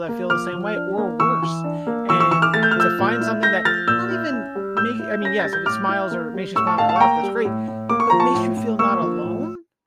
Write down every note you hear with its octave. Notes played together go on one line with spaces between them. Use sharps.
A#3
F3 D6 F6
F3
D4
A#3
E3 C#6 E6
E3
D4
A#3
E3 C#6 E6
C#6 E6
E3 C#6 E6
D6 F6
A3 A6
G6
F6
F3 E6 G6
A#2
E4
A3 G6 A#6
F3 F6 A6
A#2 E6 G6
E4
C#4
G3
A2 E6 G6
E4
C#4 A#6
G3 A6
G6
A2 D6 F6
E4
A#3
G3
A2 C#6 E6
A5 C#6
A2 F5 A5
F5 A5
C#6
A#3 G5 A#5
G3
A2
A2
A#3 D6
C#6
F3 A#5
A5 C#6
A2
A2
A#3 C#6 E6
F3
A2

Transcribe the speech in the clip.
that feel the same way or worse. And to find something that not even make I mean, yes, if it smiles or makes you smile or laugh, that's great, but makes you feel not alone,